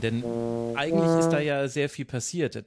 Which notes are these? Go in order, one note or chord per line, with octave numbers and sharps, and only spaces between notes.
A#2
E3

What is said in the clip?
Denn eigentlich ist da ja sehr viel passiert.